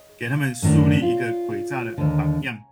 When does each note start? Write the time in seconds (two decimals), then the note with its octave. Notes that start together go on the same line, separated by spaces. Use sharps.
0.62 F#2 A2 D#3 D4
1.02 F4
1.98 D#2 D3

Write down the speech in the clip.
给他们树立一个诡诈的榜样。